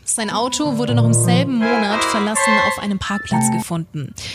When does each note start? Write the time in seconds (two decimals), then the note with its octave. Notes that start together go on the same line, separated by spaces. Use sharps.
0.17 B5
0.31 B3
0.65 D3
0.88 A#2
1.03 D#3
1.24 F3
1.61 E4 A#4 C5 G#5
1.90 A#3 E4 F#4 C5 D#5
2.35 C5 C#5 A5 B5 C6
3.03 E6 A6
3.31 C3 A3 G5 A5 A#5 C#7